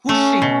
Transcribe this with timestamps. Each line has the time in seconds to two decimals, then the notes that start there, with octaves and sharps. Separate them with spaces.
0.09 A3 C#4
0.42 B2